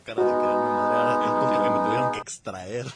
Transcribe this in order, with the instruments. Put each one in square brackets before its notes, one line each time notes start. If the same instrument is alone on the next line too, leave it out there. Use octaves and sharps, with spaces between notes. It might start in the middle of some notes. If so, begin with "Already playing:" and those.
[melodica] G#3 B3 D#4 [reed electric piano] F#4